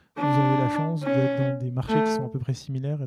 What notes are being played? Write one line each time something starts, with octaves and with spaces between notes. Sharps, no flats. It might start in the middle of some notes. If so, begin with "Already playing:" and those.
D4
C#4
A3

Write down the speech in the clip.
vous avez la chance d'être dans des marchés qui sont à peu près similaires et